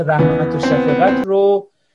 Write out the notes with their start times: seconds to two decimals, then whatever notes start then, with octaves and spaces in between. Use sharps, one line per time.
0.19 E2 C#3 E3 B3
0.63 C4
0.72 B3
0.88 B3
1.07 C4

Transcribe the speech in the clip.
رحمت و شفقت رو